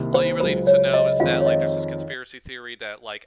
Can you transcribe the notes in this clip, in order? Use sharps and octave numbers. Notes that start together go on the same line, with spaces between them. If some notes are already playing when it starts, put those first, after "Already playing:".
Already playing: C2 C3 D#3 A#3
C5
C#2 C#3 F#3 C5
C#5
D#5
F2 D#3 G#3 C4 F4 F5
C#5
D#5